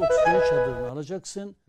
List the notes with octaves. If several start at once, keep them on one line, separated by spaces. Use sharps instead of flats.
E5
B4
D#5
G#5
B4